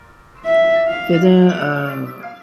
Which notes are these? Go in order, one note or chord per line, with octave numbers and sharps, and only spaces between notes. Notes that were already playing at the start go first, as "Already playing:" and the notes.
E5
F5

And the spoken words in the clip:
反正呃